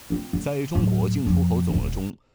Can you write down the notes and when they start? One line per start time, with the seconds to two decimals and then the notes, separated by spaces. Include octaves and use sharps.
0.10 C4 F4
0.33 D3
0.75 D1
1.26 F2
1.70 D#1 C#2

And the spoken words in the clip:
在中国进出口总额中，